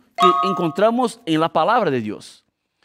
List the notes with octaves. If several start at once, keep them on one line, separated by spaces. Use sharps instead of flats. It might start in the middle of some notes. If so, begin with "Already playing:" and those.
F5 C#6 D#6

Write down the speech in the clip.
que encontramos en la palabra de Dios.